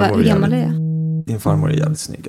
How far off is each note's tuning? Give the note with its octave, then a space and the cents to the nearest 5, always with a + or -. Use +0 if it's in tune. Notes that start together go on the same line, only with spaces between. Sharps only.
D#3 +40
D#3 -20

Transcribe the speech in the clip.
farmor hur gammal är jag? din farmor är jävligt snygg